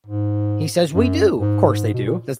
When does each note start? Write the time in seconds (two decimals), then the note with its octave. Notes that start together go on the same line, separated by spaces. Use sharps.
0.07 G#2
0.95 F#2
1.40 G#2
1.94 B2
2.06 A#2